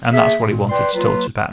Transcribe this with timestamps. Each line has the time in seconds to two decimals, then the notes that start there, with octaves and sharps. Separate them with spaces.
0.12 A#3 G#4 E5
0.39 A#2
0.69 B4 D5 G5 C6
0.93 F#3 A#3 F4 B4